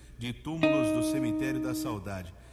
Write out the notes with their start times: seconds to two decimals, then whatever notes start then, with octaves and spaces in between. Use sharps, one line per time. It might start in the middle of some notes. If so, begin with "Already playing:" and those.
0.63 D#4